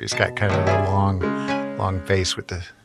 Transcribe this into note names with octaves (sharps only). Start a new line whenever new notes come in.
B2 A5
A2 C3 D#3 F#3
E4 F4 G#4 D5 E5 G#5
C#3 G#3
C#4 B4 G#5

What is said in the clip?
He's got kind of the long, long face with the